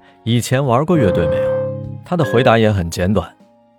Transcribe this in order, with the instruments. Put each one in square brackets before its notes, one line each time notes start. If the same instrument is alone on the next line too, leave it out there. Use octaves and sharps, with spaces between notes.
[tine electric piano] G#2 C#3 [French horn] C5
[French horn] G2 [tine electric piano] C5 G#6